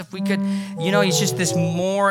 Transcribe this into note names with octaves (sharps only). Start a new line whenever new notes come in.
G3
E3
E3
D3
B2
A2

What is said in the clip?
if we could, you know, it's just this more